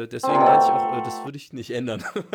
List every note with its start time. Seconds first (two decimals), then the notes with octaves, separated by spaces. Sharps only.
0.23 C4
0.29 A#2
0.35 C3
0.40 B2
0.46 A3